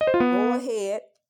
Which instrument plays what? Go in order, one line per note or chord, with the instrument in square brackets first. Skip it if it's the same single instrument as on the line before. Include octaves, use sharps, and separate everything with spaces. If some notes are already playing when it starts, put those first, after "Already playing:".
[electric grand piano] D#5
C5
F4
B3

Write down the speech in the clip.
Go ahead